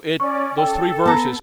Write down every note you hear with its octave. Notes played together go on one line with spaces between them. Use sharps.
C#4 D5 C#6
A4 G5
B3 A5 A#5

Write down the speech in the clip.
it those three verses